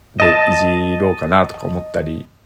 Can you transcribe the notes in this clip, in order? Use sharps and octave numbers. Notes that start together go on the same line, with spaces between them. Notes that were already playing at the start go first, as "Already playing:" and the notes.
D#5 A5